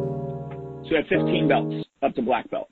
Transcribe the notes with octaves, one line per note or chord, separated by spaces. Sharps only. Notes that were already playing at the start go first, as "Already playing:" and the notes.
Already playing: D#2 C#3 G3 C#4
D#3 A#3 D#4 G#4 C#5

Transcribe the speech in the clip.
So have 15 belts up to black belt.